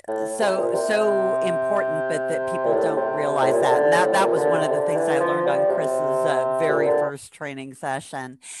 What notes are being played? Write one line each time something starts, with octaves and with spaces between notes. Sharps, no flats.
A2
C3
A#2
C3
A#2
A2
C3
A2
A#2
C3
D3
A2
C3
A#2
D3
C3
D3
E3
F3
G3
C3
A#2
D3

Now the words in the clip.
so so important but that people don't realize that and that that was one of the things i learned on chris's uh, very first training session